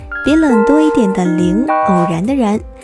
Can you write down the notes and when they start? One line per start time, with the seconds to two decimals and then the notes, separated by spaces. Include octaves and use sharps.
0.12 F6 G#6
0.49 A#4 A5 C6
1.25 D#4
1.68 D#5 G5 B5 C#6 F#6